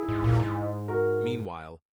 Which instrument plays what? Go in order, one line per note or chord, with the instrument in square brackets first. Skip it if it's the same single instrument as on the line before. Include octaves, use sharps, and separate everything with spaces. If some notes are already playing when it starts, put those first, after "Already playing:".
Already playing: [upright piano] E4 G#4
[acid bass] G#2
A#2
G#2
[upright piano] F#4 A#4